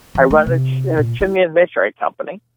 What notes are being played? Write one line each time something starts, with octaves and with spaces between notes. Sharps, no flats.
E3
A3
C3
A#2
E4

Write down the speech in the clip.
I run a, ch- a chimney and masonry company.